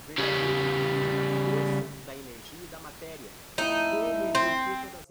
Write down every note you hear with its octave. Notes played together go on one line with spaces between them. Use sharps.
C#3 G3
F2 A2 D#4 E4
C4